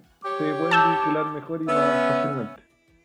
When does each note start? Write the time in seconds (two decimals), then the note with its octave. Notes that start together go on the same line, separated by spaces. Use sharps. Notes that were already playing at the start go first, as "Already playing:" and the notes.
0.25 G4 C#5 D6
0.71 A5 E6 G6
1.68 B3 C#4 E5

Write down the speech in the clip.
se pueden vincular mejor y más fácilmente.